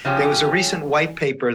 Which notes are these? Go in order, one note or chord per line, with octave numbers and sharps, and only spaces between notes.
C#3 F3 C#4 G4